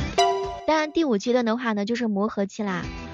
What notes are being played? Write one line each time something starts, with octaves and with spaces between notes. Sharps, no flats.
G4 F5 B5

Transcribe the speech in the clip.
当然第五阶段的话呢，就是磨合期啦，